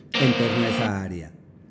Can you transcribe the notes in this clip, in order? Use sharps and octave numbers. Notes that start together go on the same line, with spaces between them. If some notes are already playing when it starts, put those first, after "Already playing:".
A#3 C4